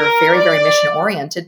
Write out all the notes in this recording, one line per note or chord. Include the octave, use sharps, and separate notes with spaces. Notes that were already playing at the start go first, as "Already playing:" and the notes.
Already playing: A#4
D5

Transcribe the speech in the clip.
are very, very mission oriented,